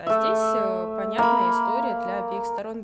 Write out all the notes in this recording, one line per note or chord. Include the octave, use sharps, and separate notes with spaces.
A3 E5
A#3 B5